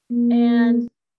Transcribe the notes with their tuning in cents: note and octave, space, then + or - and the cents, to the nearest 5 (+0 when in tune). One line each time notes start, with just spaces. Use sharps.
A#3 +40